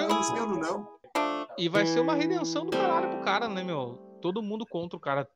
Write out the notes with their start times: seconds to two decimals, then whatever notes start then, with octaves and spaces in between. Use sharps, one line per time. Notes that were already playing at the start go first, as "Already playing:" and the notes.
0.09 E4 G#4
1.15 F3 A3 D4
1.75 E3
2.72 G3 A3 C4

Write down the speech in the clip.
anunciando, não. E vai ser uma redenção do caralho pro cara, né, meu? Todo mundo contra o cara.